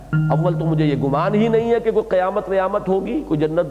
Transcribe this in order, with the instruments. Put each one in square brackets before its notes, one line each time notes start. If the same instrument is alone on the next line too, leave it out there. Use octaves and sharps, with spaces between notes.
[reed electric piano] C#2 D#3 F6